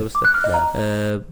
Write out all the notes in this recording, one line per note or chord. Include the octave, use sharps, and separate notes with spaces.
D6
F#6
F6
D#5
A#5